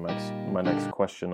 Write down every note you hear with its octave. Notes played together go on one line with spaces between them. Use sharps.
A#2 G3 A#3 D#4 G4
A#2 D3 G3 A#3 D#4 G4